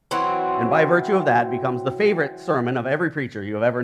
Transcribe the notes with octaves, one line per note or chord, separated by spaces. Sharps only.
E3 F#3 C4 F#4